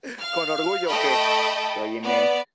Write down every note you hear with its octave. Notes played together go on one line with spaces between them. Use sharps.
F5 F6
A3 A4 D#5 G5 B5
B3 D5